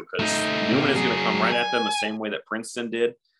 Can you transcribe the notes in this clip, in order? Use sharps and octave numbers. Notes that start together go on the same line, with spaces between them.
A3 D#4
C3 A#3
F#3 G#4
G#5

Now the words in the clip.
Because Newman is going to come right at them the same way that Princeton did.